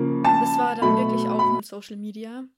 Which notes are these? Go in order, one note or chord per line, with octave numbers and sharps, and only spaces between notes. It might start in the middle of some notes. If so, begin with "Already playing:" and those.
Already playing: C#3 F3 A#3
A5
B2 F#3 A3 B5
B5